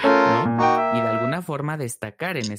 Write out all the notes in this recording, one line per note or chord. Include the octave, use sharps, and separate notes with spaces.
A3 C#4 F4 A4 A#4
A#2
A#3 D#4 F#4 G5
E5